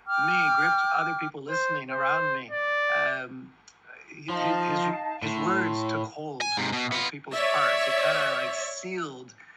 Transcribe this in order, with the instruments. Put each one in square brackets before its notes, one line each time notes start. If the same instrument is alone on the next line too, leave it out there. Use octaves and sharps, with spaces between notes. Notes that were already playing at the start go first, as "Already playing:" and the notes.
[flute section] G5 D6 F6
[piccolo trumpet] C5
C5
D5
[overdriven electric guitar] F3 [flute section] D#4 F5 A5
[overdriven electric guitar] A2 [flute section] C6
[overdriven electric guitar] G#5
G#2 C3
B2
B3 F4
[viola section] C#5 D5 E5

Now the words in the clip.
me, gripped other people listening around me, um, his, his his words took hold of people's hearts. It kind of like sealed